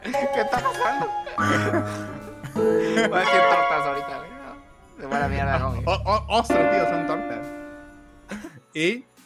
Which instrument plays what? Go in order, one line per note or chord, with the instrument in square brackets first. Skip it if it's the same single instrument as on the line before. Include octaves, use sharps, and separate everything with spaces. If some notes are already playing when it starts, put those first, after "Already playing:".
[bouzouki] C#4
G5
F4
G#5
[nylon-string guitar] G#2 D#4 [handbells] D6 E6 F#6
[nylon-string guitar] D4
[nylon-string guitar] E3 E4 [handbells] A3 A4
[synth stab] C#5 F5 B5 C#6
[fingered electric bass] C#2 G#2 D3 F#3
[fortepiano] D4 F4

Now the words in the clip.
¿Qué está pasando? Voy a decir tortas ahorita, güey. No, de buena mierda, no, güey. O- o- ostras, tío, son tortas. y,